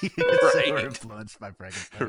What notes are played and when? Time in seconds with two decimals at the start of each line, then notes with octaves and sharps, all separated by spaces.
0.21 B4
0.29 C5
0.38 C#5